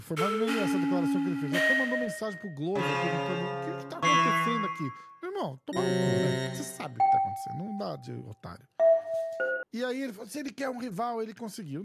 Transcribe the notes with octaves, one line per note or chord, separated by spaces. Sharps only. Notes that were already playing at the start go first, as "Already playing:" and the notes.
A4
C#4
D#5
C#3 F3
E3 C#6 C7
C3 F#3 A#6
G5
E5
C5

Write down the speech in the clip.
Foi mais ou menos essa declaração que ele fez. Até mandou mensagem pro Glover perguntando o que, que tá acontecendo aqui. Meu irmão, tomar um cu, né? Você sabe o que tá acontecendo, não dá de otário. E aí ele falou: se ele quer um rival, ele conseguiu.